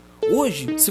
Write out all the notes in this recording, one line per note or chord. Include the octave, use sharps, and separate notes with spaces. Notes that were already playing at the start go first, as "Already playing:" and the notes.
A4
D#4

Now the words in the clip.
Hoje, se